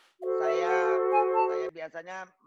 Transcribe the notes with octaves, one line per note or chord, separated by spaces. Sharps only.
F#4 A4 C5 F5
E5
F#5
G#5
A5